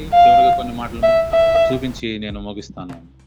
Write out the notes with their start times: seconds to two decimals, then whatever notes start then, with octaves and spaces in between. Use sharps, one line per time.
0.13 F5
1.03 E5
1.32 E5